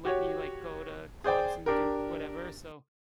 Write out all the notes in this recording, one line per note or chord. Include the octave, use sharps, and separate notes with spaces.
F#4 G4 C#5
G#4 C5 D5 G5
D4 G4 A#4